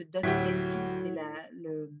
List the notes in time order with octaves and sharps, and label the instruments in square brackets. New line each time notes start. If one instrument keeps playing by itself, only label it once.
[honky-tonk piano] D2 G4 B6 [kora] A2 [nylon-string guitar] F#3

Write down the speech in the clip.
dot painting, c'est la,